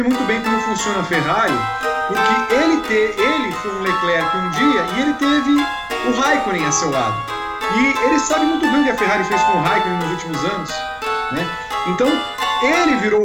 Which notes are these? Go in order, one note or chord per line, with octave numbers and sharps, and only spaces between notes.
D#4 G4 B4
A4 C5 E5 A5
C#5 F5 A#5
D5 F#5 A#5 D#6
B4 E5 G5 C6
A#4 D#5 G5
A4 C5 E5 G5
G#4 B4 E5
D#4 G4 A#4
B4 E5 A5 C6
C5 D#5 F#5
C#5 E5 A5
C5 E5 G#5 C6
F#4 A4 D5
B4 D#5 G5
C#5 E5 G#5
C5 F5 G#5 C6
D#4 F#4 A#4 D#5
G4 A#4 D#5
E4 G#4 C#5
C#5 F5 A#5 C#6
E4 G#4 C5
A4 C#5 E5 G#5
A4 C5 E5
B4 D5 G5
D5 F#5 A5
G#4 C5 D#5 G5
C5 D#5 F#5 A5
A4 D5 F#5 A5
G#4 B4 E5
G#4 C#5 E5
B4 D#5 G5
A4 C#5 F#5
B4 E5 A5
G#4 C#5 E5
G#4 B4 D5 F5
C#5 F#5 A5 C6
B4 E5 G5 B5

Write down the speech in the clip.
muito bem como funciona a Ferrari, porque ele, te, ele foi um Leclerc um dia e ele teve o Raikkonen a seu lado. E ele sabe muito bem o que a Ferrari fez com o Raikkonen nos últimos anos. Né? Então, ele virou